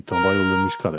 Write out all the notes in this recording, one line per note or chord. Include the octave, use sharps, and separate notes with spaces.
A#4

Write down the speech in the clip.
tramvaiul în mișcare,